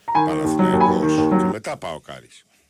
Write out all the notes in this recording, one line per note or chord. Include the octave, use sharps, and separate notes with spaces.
A#5
D#3 G#5 B5
D#3
D#2
F#3
D#2
G#5 B5
D#2
D#3
D#2
F#3